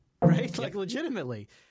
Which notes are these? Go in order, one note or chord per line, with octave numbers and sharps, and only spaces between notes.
D#3 F3 A#3